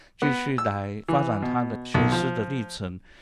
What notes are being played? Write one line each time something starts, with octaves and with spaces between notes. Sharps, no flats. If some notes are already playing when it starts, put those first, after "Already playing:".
B3
E6
E3
B2
B1
F3